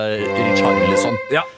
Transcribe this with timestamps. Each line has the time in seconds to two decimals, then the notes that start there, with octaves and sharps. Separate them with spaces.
0.18 G2 C5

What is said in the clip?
Richarlison Ja.